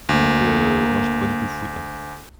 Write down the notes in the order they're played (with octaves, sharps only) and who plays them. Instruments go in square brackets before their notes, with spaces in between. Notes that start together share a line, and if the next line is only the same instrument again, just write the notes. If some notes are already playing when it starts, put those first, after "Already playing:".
[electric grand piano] D2 [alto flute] A#3